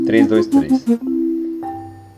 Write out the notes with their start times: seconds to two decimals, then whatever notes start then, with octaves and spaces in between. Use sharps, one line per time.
0.17 C#4
0.35 F4
0.52 C#4
0.69 C4
0.87 A#3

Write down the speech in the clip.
3, 2, 3.